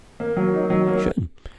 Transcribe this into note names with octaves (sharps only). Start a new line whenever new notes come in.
A#3
F#3
D#4
F#3
A#3